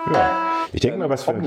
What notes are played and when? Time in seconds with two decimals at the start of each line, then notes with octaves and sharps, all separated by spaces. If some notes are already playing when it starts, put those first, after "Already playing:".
Already playing: E4
0.14 F#3